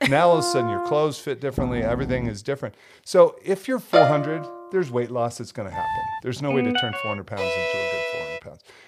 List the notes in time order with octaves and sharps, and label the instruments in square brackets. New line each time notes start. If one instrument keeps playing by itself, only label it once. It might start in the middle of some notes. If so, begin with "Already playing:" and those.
[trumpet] F4
[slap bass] A1 D2 B3
[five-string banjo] F4 D5 D#5 F5
[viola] A5
[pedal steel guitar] B3
F#5
C#5
[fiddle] B4 E5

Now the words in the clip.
now all of a sudden your clothes fit differently, everything is different. So if you're 400, there's weight loss that's going to happen. There's no way to turn 400 pounds into a good 400 pounds.